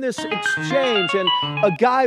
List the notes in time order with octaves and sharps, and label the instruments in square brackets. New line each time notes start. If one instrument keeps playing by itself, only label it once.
[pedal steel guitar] D#4
G#4
G6
D#3
F4
G#4
F5
C#5
B5
D3
G#5